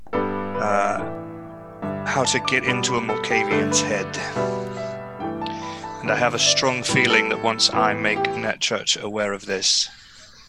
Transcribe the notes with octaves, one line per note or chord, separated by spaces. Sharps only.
G2 G3 B3 A4
B4
D5
E5
A2 E3 A3
G2 D3 G3 E5
A5
D6
B2 G3 B3
B5
A4
G4
G2 D3 A3 A4
B4
B2 G3 B3 E5
E5
G2 E3 A3 G5
A5
B5
A5
G2 D3 B3
E5
D5
A2 G3 B3 B4
A4
A2 E3 B3
G4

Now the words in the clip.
uh, how to get into a Malkavian's head. And I have a strong feeling that once I make Netchurch aware of this,